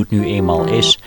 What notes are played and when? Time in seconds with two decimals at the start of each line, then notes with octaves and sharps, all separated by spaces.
0.19 F4
0.38 G3
0.59 E3